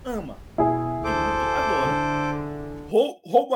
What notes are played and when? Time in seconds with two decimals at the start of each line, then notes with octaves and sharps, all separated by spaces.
0.58 B2 E4 G#4
1.04 D2 A4 C5 D6
1.79 D3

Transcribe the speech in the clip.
ama, que Guto adora. Roubo